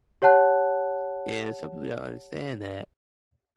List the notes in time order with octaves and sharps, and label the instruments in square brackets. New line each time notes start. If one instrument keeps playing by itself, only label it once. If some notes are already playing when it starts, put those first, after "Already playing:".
[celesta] G4 C#5 F#5 A5 F#6